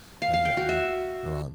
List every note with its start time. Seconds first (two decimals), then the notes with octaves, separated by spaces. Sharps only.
0.22 F5
0.34 F5
0.45 G5
0.57 F#4
0.69 E5